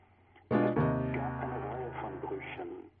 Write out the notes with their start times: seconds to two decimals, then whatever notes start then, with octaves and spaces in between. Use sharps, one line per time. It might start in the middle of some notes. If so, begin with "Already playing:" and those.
0.51 B2 G#3 D4 F4
0.76 D#2 C3 D#5